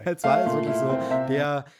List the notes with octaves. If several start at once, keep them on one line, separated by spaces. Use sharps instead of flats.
A3 F5
A#2
E4
C4
C3 E5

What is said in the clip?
Teil 2 ist wirklich so, der